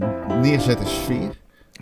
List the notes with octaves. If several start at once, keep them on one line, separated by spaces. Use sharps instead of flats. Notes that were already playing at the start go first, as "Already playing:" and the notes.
F2 C4 E4
F2
E4 G4
D3
D4 F4
D3
G1 E4 G4
D3